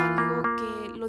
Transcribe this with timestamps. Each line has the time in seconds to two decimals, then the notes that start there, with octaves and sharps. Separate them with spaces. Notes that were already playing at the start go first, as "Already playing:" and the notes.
Already playing: E3 F4
0.18 A#3
0.44 A#3